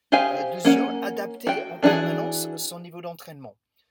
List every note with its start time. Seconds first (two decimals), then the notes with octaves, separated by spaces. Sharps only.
0.12 G4 G#4 C5 F5 G#5
0.65 A#3 C#4 F#5
1.47 F#4 G5
1.83 E3 D4 D#4 F#4 G#4